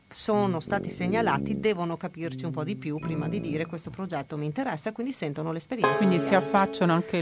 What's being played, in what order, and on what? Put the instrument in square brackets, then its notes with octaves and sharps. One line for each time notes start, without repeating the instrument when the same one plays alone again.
[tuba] B2
F#1
A#1
C#2
C3
[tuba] A#1 [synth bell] E3 D#7
[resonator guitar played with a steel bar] A3 [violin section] C#4 [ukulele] G#4 [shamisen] C5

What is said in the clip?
sono stati segnalati, devono capirci un po' di più prima di dire questo progetto mi interessa, quindi sentono l'esperienza. Quindi si altri. affacciano anche